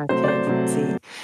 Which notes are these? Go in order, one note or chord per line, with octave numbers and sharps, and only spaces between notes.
C3 F#3 A3 C5
D5
C5
C3 F#3 A3